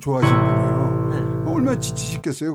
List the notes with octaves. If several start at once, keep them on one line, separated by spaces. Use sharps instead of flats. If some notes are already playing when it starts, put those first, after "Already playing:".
A1 C3 E4 C#5 C#6 C#7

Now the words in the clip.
좋아하시는 분이에요. 네. 얼마나 지치시겠어요.